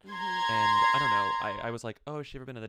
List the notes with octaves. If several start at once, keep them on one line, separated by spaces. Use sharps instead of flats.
A#5 C6 G#6